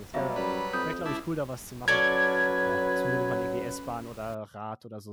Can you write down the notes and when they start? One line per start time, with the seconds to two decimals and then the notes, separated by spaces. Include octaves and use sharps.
0.14 B2 F#3 G3 E5 F5
0.36 F#2 B4 D5
0.73 F2 D#6 G6
1.06 C#2 E4 A5 D6
1.88 F#3 C#4 A4 B4 D5 G#6